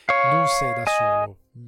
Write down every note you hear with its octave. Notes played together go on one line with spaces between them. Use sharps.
C#5 F5
D#5 G#5